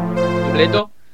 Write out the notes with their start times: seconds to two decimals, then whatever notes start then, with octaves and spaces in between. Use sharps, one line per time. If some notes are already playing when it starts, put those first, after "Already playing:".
Already playing: A2 F3
0.16 C5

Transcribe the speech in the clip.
completo.